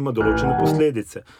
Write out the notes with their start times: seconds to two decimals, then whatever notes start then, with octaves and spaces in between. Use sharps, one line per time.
0.20 A1 E3 F6 F#6
0.43 F#5 G#5
0.58 D#3 G3